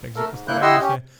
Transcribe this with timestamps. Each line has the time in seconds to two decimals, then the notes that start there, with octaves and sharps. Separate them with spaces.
0.16 A3 A4 A#4
0.30 G#2
0.48 G2 A#3 E4 F#6 G6
0.62 E4 G4 D#5 F#5 C6 E6
0.81 C#4 G4